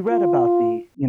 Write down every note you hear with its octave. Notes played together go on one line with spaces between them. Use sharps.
F4